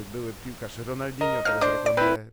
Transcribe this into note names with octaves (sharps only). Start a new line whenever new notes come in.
A#4 D#5
F3 D#4 F6
D4 C5 D5 D6
D5
C4 E4 B4